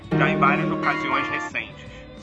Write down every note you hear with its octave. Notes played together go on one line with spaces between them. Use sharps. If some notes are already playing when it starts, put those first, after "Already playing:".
D#3 G3 F4 F#4
F4 C#5
B5 C#6 F6 A#6 C7
F5 A5 D6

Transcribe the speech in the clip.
já em várias ocasiões recentes.